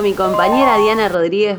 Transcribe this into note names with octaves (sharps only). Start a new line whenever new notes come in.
D#5
C6
G5
A5
C#6